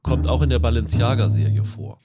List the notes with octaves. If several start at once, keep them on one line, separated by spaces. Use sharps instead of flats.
D#2 D#3 C#4 D4
G#2 E3 A#3 D4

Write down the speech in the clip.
Kommt auch in der Balenciaga-Serie vor.